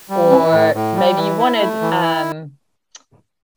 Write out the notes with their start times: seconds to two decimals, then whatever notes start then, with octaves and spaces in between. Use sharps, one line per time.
0.10 G3
0.31 E3
0.52 A2
0.74 A2
0.95 G3
1.17 E3
1.39 E4
1.59 A3
1.81 E3
2.03 E4